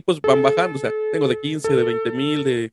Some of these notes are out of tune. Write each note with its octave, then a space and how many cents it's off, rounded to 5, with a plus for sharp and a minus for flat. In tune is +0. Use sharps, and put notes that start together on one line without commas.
A4 -35
A4 +20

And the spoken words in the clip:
pues van bajando, o sea, tengo de 15, de 20 mil, de